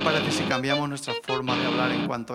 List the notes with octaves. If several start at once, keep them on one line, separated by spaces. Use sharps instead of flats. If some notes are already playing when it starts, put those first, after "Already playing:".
Already playing: G2 F3 G#3 C4 D#4
D5
D#4
C5
D5
A#4
G#4
D3 F3 G#3 D4 A#4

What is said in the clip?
parece si cambiamos nuestra forma de hablar en cuanto